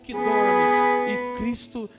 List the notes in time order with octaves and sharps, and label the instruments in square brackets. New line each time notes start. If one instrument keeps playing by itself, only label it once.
[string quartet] B3 B4 [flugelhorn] G#4